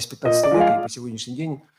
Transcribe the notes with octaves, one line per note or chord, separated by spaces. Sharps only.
A#2 D#5
D5
F3 G#3
F5